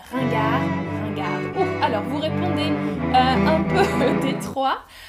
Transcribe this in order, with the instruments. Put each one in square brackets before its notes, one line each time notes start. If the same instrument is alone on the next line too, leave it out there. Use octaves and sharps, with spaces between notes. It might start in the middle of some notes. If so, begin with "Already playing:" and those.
[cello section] F#2 C#3 E3 E4
G2 D3
F#4
G2 E3 F#4
G2 D3
E2 C#3 E3
G3
E2 C#3 E3 G3